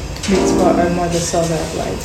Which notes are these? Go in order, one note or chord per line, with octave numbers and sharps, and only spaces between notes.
G3 A#3 C#4 E4